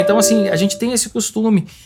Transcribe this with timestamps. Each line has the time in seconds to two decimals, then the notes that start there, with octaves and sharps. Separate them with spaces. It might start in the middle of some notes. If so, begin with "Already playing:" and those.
Already playing: D5
0.11 A3 E4 G4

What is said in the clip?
Então, assim, a gente tem esse costume.